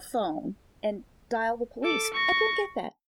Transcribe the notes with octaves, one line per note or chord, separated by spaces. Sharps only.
A4 D6
C#6 A#6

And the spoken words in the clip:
phone and dial the police. I don't get that.